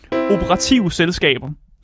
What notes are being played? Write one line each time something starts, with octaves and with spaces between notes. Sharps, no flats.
C4 E4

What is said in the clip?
operative selskaber.